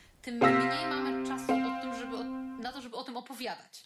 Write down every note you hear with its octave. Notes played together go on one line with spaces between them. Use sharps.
C3 C4 F5 E6 A#6 B6
C4 F5